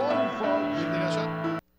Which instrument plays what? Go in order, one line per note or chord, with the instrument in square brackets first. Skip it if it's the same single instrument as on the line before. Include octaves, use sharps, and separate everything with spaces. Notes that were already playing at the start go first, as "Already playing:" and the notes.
Already playing: [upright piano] A2 G3 B3 [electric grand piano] E5
[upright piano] A2 [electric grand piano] E5
[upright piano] G2 [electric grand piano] E5
[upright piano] E3
A3
E4